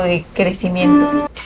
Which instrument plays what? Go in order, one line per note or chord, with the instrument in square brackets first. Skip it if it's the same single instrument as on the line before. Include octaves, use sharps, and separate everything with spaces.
[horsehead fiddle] D4